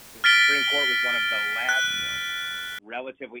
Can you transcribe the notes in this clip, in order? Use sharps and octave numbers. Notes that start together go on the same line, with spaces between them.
F6 A6 B6 D7 G7
F#6